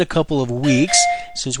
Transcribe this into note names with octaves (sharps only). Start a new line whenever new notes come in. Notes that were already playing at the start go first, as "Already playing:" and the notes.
D5
F5